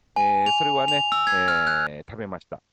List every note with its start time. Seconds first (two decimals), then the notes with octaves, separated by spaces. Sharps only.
0.16 G#5
0.46 F7
0.88 F7
1.12 E6
1.27 G#6
1.48 F6
1.67 F#6